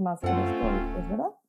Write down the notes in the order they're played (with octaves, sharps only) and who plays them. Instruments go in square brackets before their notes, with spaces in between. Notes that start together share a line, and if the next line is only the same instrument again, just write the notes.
[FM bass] F#2 [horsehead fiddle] A3 C#4 [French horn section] C4 F4 [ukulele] A4 F#5
[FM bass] D1